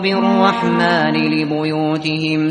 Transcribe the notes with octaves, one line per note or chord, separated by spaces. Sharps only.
A#3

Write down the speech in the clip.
بالرحمن لبيوتهم